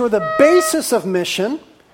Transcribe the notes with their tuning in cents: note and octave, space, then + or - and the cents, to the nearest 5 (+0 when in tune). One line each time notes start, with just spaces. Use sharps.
D#5 +35